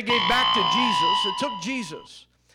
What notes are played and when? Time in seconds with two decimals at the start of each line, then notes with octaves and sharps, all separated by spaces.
0.10 B5 C6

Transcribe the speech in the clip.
gave back to Jesus, it took Jesus